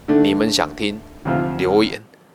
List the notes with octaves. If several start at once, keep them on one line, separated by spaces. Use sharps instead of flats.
D3 A3 D4
D2 C3 F3 C4 F4